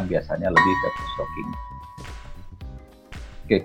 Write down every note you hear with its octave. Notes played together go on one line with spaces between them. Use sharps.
B5 C#6 A#6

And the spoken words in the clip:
biasanya lebih ke stocking. Oke